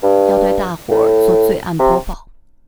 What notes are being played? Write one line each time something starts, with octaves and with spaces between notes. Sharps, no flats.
G2
A2
C3